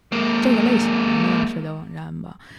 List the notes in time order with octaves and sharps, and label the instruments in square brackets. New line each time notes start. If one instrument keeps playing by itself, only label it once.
[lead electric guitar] G#3 A#3